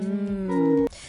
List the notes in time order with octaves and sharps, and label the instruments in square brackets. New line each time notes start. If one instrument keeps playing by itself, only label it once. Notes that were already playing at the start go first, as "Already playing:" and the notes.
[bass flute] C#4 [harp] A#4 B4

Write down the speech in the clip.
うん。